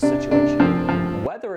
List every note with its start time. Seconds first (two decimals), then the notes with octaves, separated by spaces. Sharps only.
0.02 C3 D4
0.31 C3 D4
0.59 F3 C4
0.89 F3